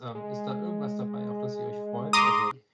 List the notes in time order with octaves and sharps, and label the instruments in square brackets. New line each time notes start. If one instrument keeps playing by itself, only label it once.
[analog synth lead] G#3
[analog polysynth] A#5 C6 D6 [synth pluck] D#6